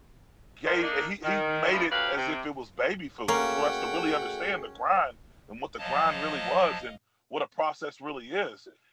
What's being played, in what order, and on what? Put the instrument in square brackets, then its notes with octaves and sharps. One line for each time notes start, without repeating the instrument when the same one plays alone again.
[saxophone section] D#3 F3
A#3 D4 D#4
D#3
G2 C#3 F3 G#3 C#4 E4
D2 F#3 G4 B4 F5
C3
[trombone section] A3 F#4 G#4 [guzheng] A#3 [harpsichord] C#4 [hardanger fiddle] F#5 G5
[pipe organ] F3 F#3 A5 [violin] D#5 F5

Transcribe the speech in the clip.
gave he he made it as if it was baby food for us to really understand the grind and what the grind really was and what a process really is.